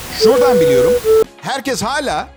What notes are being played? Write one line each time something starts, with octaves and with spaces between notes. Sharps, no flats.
A4
C#5
B4
A4